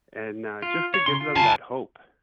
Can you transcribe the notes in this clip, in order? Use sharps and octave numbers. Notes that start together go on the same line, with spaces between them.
F4
C#5
C#3 C6
F4
G#5 A5